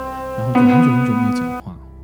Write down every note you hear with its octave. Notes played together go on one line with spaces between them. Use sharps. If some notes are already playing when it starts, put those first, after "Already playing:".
Already playing: C4
B3